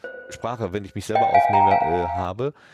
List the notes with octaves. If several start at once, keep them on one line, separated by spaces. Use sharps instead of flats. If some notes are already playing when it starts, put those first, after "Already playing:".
C5
D#5 G5
F5 G#5
G5 A#5
F5 G#5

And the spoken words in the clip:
Sprache, wenn ich mich selber aufnehme, äh, habe,